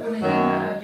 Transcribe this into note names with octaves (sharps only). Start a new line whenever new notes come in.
F#2 D#3 F#3